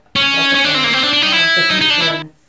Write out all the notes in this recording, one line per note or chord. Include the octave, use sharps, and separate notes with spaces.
C#4
C#4
D4
C4
A#3
C4
D4
D4
D#4
E4
D#4
D#4
D4
E4